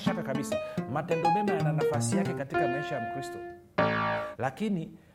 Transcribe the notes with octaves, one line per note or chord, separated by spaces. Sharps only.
A3
A3
D#5
F3
B4
G#5
G4
D#3
A#4
A#2
G3
C3
F4
A1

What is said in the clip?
shaka kabisa. Matendo mema yana nafasi yake katika maisha ya mkristo. Lakini